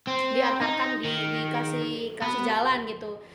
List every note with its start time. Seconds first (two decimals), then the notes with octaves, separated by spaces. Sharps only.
0.07 C4
0.61 D#4
1.05 D#3
2.22 B3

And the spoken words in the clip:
diantarkan di dikasih kasih jalan gitu.